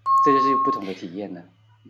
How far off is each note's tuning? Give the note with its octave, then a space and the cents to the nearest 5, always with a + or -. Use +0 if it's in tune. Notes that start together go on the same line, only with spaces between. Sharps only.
C#6 -40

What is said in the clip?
这就是不同的体验了。